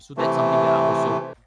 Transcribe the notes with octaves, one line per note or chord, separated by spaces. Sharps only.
C3 E3 A3